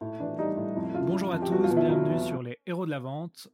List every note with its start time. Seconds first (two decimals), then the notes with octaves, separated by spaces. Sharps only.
0.01 A2
0.20 E3 D4
0.39 G3 D#4
0.57 A2
0.76 F2 E4
0.94 C#3 F4
1.14 F3
1.32 F2
1.42 G4
1.51 E2 F#4
1.64 F4
1.70 B2
1.77 E4
1.89 F#3 E4
2.09 E2